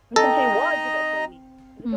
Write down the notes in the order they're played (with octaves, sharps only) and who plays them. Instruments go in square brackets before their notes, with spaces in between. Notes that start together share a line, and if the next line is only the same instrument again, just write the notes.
[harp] C4 [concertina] D#4 A#5 [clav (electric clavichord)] A4 [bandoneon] D#5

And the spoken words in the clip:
مثل شيء واجب اسويه قبل.